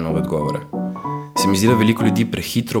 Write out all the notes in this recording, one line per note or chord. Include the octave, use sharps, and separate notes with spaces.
F#3 B3 D4
D3 B5
F#3 B3 D4
C#6
D3 B5
F#3 B3 D4 B5
G2 B5
F#3 C#4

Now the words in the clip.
in nove odgovore. Se mi zdi, da veliko ljudi prehitro